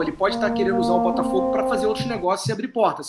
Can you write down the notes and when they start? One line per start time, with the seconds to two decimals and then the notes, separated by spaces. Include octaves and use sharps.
0.28 A#3
0.71 A#3
1.14 C4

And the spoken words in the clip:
Ele pode estar querendo usar o Botafogo para fazer outros negócios e abrir portas.